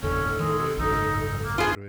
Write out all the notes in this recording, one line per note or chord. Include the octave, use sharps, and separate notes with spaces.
F#1 E2 D3 C#4 A4
D#3 G#3
G#1 C#2 F#2 D#4
A#3
B3 F4 G#4